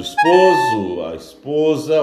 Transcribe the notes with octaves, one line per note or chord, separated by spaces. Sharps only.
G#5
A#5
A5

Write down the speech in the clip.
esposo, a esposa,